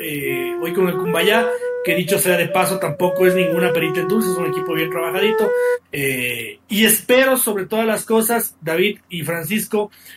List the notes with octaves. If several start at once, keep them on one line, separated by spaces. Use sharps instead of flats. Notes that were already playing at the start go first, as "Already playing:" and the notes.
F4
F#4
F#4
A4
A4
B4
B4
D5
D5
D5
D5
C#5
B4
F#4
A4
B4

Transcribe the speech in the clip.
Eh, hoy con el Cumbayá, que dicho sea de paso, tampoco es ninguna perita en dulce, es un equipo bien trabajadito. Eh, y espero sobre todas las cosas, David y Francisco,